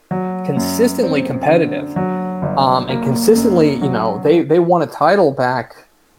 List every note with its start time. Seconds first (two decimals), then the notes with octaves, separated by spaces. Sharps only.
0.11 F#3
0.57 F#2
1.03 C4
1.50 D3
1.96 F#3
2.42 G1
2.89 A#3
3.35 F#2
3.81 F#3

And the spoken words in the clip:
consistently competitive, um, and consistently, you know, they they won a title back